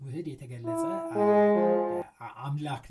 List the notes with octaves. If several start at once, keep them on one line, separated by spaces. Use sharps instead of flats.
E4
G#3
F3